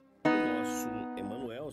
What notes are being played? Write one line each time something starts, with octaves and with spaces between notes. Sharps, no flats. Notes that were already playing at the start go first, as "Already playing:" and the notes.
B3 D#4